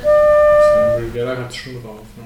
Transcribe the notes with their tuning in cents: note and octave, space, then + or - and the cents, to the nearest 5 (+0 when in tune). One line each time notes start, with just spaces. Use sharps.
D5 +35